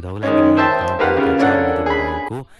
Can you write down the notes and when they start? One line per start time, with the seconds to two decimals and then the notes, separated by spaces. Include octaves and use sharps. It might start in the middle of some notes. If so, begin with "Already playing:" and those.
0.23 D#3 G#3 C#4
0.57 C5 E5 G5 A5 C6
0.99 A#3 G4 B4 F5 F#5
1.17 C#3 F4
1.39 A#3 C#4 D4 A4 F#5
1.86 G#4 B5